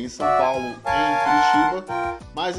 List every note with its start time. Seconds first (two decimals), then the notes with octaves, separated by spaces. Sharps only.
0.20 F#4 D5 E5
0.42 G#5
0.86 A#4 C#5 F5 G#5 A5
1.25 A#4 F#5 A5 C6
1.89 F4 A#4 G5